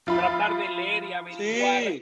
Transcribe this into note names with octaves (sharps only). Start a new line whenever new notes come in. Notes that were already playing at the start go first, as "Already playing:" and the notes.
F3 F4 E5 B5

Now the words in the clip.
tratar de leer y averiguar